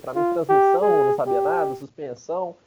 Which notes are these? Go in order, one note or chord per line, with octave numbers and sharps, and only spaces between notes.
F4
G4
G#4
G4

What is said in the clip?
Para mim, transmissão, eu não sabia nada, suspensão.